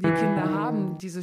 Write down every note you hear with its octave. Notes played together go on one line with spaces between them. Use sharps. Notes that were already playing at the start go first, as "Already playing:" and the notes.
E3
D#3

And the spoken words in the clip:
die Kinder haben, diese